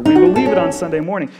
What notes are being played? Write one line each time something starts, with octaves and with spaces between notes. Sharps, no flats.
D#4
F#4
D4
A4
C#4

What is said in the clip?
We believe it on Sunday morning.